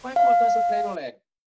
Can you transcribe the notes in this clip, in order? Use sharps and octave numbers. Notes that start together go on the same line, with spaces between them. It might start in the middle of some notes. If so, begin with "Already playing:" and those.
F5